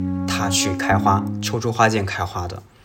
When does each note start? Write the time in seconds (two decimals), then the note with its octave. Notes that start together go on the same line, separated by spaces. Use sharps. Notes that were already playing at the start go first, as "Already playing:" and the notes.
Already playing: F#2 C#4
0.92 G#2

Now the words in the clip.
它去开花，抽出花剑开花的，